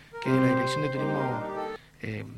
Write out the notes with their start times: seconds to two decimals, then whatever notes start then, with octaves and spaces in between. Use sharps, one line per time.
0.13 A#4
0.25 C3 G3 C4 G4 C5
0.95 G3 A#3 D#4 G4 C5
1.07 C5
1.18 A#4
1.30 D4
1.39 D#4
1.48 G4
1.56 A4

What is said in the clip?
que la Dirección de Turismo eh,